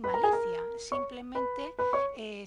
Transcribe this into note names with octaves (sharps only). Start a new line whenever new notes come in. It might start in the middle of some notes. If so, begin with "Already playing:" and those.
B4 B5
A#4 A#5
G#4 G#5
A#4 A#5
C#5 C#6
B4 B5
B4 B5
C#5 C#6